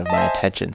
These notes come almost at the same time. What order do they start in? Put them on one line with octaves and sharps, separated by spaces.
D#5 A5 E5 C5 G#5